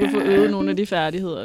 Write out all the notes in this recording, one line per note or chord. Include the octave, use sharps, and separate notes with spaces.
C#4
D4
D4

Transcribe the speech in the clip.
kan få øvet nogle af de færdigheder.